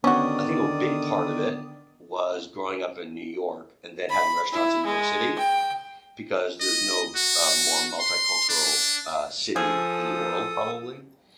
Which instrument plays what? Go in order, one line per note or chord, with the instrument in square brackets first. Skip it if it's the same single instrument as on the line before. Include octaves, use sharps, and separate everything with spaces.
[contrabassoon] D3 [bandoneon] D#3 D5 D#6 [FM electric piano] B3 [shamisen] C#4 F#4
[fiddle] B5
E4
G#3
G5
[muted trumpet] D#5
F#4
C6
D4
[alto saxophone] F3 [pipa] G#4 [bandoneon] A4 D#6